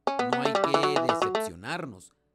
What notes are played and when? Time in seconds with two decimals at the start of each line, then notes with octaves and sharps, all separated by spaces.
0.07 C#4
0.19 B3
0.33 B3
0.45 A3
0.55 G3
0.64 E3
0.74 E3
0.83 F#3
0.96 E3
1.09 E3
1.22 F#3
1.35 A3